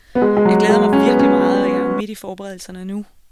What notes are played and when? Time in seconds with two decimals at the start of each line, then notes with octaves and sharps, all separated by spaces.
0.15 B3
0.22 G#3
0.37 G#3
0.45 F#3
0.69 G#3
0.93 C#4
1.06 B3
1.19 C#4